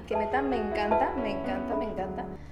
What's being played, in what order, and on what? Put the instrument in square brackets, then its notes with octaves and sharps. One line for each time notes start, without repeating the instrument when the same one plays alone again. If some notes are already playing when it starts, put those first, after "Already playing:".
[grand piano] G#4 [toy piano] B4 E5 A5
[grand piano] G#4
F#4
E4
[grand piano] E4 [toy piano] B4 E5 A5
[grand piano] C#4
B3
[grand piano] G#3 [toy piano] A4 E5 B5
[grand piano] F#3